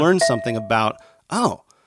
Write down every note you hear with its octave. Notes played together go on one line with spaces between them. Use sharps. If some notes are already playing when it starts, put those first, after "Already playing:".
E5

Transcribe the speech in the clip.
learn something about oh,